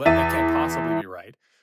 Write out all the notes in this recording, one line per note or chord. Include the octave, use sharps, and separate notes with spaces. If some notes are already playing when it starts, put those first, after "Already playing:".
E2 E5 A6 D#7